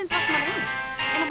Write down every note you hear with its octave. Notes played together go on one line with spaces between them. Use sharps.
A2 G#4 A4 C#5 A5 B5
D#3 F3 G3 B3 F4 A4
B1 A3 G4
C4
C4 C#4 E4 G#4 C5 A#5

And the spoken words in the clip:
inte vad som hade hänt. Eller om